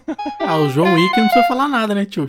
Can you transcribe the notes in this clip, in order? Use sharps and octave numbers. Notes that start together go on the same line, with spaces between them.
G#5
G4
F4
C6
F#5
F5